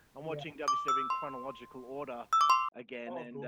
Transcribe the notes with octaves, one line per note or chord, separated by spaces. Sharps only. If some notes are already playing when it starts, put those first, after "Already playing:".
D6
E6
C6
E6
D6
C6